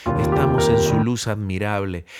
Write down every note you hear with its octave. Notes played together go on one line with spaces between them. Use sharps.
F1 D#2 D#3 G3 F4
G4
A#4
D#3 G3